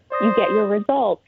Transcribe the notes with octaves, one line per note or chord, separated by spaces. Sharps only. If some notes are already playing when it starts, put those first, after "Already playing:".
C5 D5 D#6 A#6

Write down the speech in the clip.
you get your results.